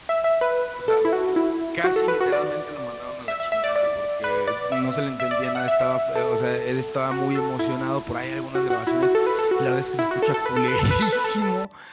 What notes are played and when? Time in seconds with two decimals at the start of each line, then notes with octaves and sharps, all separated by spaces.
0.09 E5
0.24 E5
0.41 B4
0.88 A4
1.05 E4
1.13 F#4
1.36 E4
1.84 F#4
1.96 A4
2.08 B4
2.21 F#4
2.32 D5
3.28 E5
3.40 E5
3.52 E5
3.64 D5
3.76 D5
4.24 B4
4.48 D5
4.72 E5
5.20 E5
5.31 D5
5.43 E5
5.55 F#5
5.68 E5
6.15 A4
7.11 F#4
7.35 A4
7.59 E4
8.55 F#4
8.70 F#4
8.87 E4
9.03 F#4
9.15 A4
9.27 B4
9.39 A4
9.51 F#4
9.99 E4
10.11 F#4
10.22 A4
10.34 A4
10.46 B4
10.56 A4
10.68 B4
10.79 A4
10.91 B4
11.02 A4
11.13 B4
11.24 A4
11.42 A4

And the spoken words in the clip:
O sea, casi literalmente lo mandaron a la chingada porque no se le entendía nada, estaba, o sea, él estaba muy emocionado, por ahí algunas grabaciones y la verdad es que se escucha culerísimo.